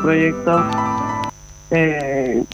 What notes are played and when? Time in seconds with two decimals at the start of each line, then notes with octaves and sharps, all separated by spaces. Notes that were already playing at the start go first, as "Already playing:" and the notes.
Already playing: G3 D6 E6
0.15 B3
0.53 E6
0.57 A2 D6
0.69 A5
0.78 B5
0.86 D6
1.00 D4
1.09 B5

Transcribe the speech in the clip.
proyecto, eh,